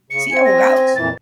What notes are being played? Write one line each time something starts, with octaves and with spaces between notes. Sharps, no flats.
C#3 C#7
C4 G#5
A#6
F2 A#2 E3 A6